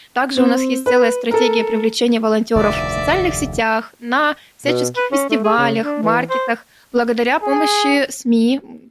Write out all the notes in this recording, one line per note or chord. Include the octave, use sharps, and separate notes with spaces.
C4
B4
A4 A#4
F1 D2 D#3 D5 E5
B2
B4
C#4
A3
G#4
C#3
D4
E3
C5
G#4